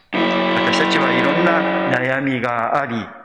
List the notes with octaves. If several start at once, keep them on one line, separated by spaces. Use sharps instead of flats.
F#2 E4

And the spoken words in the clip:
私たちはいろんな悩みがあり、